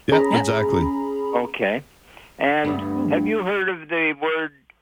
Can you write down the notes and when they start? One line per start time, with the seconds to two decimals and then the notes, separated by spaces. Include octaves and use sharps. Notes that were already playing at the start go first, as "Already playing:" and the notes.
0.12 C#4 G#4 A#5 B5
2.64 D2 G2 B3